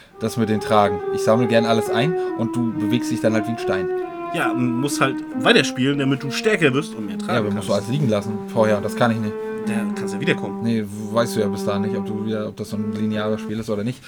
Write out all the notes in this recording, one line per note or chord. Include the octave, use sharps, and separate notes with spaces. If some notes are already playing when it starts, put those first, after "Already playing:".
G4
G#4
G4
G#4
F#4
E4
D#4
D#4
F4
F#4
F4
E4
D#4
C4
A#3
A#3
A3
G#3
G3
G3
G#3
G3
G3
A3
A3
G#3
G3
G3
G3
A3
A3